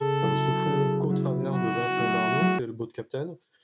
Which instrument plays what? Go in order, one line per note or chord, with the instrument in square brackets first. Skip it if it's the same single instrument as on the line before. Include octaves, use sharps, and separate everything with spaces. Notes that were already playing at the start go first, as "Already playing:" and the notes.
Already playing: [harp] C#3 [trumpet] A4
[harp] F#3 B3 E4
C#3
F#3 B3 E4
[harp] F#3 [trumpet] F#4
[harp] A3 E4
F#3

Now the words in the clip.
se font qu'au travers de Vincent Barneau, qui est le boat captain.